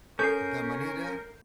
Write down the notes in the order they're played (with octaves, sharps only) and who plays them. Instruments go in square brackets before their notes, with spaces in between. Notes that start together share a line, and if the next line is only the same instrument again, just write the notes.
[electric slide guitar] C#4 [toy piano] A4 [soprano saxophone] A#4 [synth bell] G6 C7